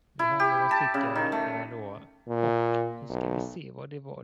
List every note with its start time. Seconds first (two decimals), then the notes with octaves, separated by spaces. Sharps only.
0.19 E4
0.40 G4
0.71 A5
0.94 C#3
1.15 D#3
1.32 A3
2.28 A#2
3.10 B1